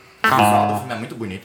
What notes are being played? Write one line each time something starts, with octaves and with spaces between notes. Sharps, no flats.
A3
C3
G#2